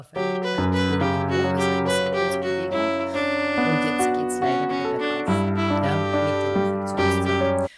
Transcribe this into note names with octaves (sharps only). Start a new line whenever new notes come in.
F#3 G4
B4
F#2
B4
C#3 G4
F#4
F#3
G4
C#4 B4
G4
C#4
F#4
C#4 E4
C#4 D4
B3
F#4
C#4 F#4
C#4
A4
D4
G2 E4
E4
D4
G4
D4
G3
F#2 G4
G4
C#4